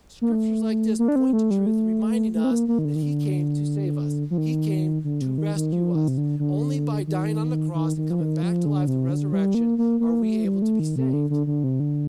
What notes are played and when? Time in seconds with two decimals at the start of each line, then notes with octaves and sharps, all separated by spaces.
0.21 A#3
0.32 A3
0.99 A#3
1.08 D4
1.16 C4
1.33 A3
1.51 G3
1.66 A3
2.35 A3
2.44 C4
2.51 A#3
2.68 A#3
2.78 D#3
2.85 D3
2.96 D#3
3.03 D3
4.31 F3
4.38 D#3
5.04 D3
5.21 C3
5.38 D#3
5.55 D#3
5.72 F3
5.95 D#3
6.08 C3
6.18 D3
6.39 D3
7.07 D#3
7.74 D#3
7.97 D#3
8.10 F3
8.20 D#3
8.43 F3
8.66 D3
8.87 C3
9.09 D3
9.33 G3
9.54 A#3
9.78 A#3
10.00 A#3
10.22 A3
10.45 G3
10.62 A3
10.79 D#3
10.96 C3
11.13 D3
11.30 D3
11.47 D3
11.64 C3
11.80 D3